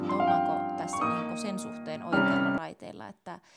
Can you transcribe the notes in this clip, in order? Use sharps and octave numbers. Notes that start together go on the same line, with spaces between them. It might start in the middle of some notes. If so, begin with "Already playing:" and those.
Already playing: G2 F3 C4
C6
F5
G5
C#6
D#3 A#3 D#4 D#6
C3 D#3 G3 C#4 F6
F6